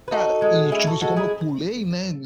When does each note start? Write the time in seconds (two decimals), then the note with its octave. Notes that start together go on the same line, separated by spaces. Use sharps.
0.08 B4
0.11 D#4 F#4 A4
0.42 G#3
0.72 C#4 E4 G#4
0.87 F#4 A4
1.01 G#3 F#4 A4
1.16 E4 G#4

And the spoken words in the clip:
Cara, e tipo assim, como eu pulei, né?